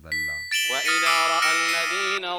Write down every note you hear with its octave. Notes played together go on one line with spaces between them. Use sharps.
B6
A6 D7 E7 F#7 G7
D#6 F6 A6 A#6 C#7 D#7
D6 E6 C7 D7 D#7 G7
F6 A#6 C#7 D7 E7
C7 D#7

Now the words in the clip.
d'Allah. وإذا رأى الذين